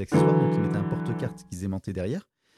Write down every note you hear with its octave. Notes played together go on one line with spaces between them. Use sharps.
D3 E3 F#3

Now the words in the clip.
accessoires, donc ils mettaient un porte-carte qu'ils aimantaient derrière.